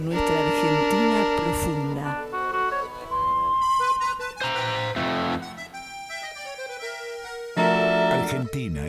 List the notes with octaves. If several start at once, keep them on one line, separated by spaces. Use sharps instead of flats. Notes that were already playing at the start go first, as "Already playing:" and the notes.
D4 A#4
D4
F#4
F#4
C#5
C6
C5 A#5
F2 A3
F3 A3 D4 F#4 A4 A#4 E5